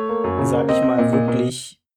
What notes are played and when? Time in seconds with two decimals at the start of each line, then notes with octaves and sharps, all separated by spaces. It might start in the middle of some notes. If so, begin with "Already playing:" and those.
Already playing: A3 C#5
0.09 A#3
0.24 F#2
0.38 C#3
0.53 A#3
0.69 C4 D#5
0.82 C4
0.98 A#2
1.13 A#2
1.28 A#2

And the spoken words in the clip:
sage ich mal, wirklich